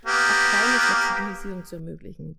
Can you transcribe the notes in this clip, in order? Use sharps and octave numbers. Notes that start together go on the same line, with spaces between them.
A#3 B3 G4